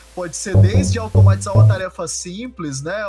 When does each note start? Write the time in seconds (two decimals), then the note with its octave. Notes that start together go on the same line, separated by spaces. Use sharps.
0.55 G2
0.74 F#2
1.15 G2
1.55 A2